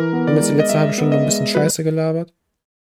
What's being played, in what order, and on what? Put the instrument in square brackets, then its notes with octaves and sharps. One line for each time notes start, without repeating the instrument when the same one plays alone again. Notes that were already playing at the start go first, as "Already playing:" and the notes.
Already playing: [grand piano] E3 [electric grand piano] A#4
[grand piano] B3
[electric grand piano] D5
[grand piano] G#3
[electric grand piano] D#5
[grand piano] G#3 [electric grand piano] E5
[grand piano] B3
[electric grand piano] D#5
[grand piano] G#3
[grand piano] F#3 [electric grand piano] B4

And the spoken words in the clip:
Wir haben jetzt die letzte halbe Stunde noch ein bisschen Scheiße gelabert.